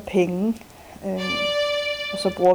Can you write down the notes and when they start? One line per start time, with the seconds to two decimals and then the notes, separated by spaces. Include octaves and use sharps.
1.20 D5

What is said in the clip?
penge. Øhm, og så bruger